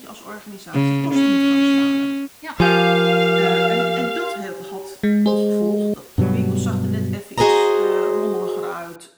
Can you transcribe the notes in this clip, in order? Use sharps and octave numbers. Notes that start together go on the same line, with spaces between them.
C#3
C#4
F3 G4 A#4 F5 G#5 G6
G#3
G#3 G#4 C5
G2 B2 F#3 G3
F#4 G#4 B4 C5 D#5 A#5